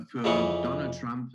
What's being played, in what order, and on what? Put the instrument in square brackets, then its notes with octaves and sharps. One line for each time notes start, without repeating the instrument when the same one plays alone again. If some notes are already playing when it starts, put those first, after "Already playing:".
[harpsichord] F2 C#3 E3 B3 C#6